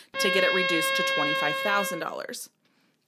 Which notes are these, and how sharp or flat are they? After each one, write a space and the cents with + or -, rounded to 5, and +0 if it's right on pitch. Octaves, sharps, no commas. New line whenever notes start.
C#5 -45